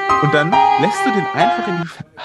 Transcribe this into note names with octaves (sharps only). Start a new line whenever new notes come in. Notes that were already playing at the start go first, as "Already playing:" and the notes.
Already playing: G4
C6 D#6
G#4 G5 A#5
G4
F4 F5 G#5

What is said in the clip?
und dann lässt du den einfach in die